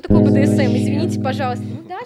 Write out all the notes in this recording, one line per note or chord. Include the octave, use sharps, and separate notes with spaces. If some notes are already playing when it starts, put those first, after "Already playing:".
G#2 B2